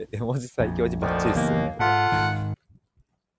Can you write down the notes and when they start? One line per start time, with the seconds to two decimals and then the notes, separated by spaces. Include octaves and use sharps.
0.60 A#1 F2
1.01 D2 D#3 F3
1.35 F#1 D#2 E3 A#3 B3
1.79 G#2 F4 A4 F#5
2.12 G#2 D#3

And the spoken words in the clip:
絵文字最強字バッチリっすよね、これ。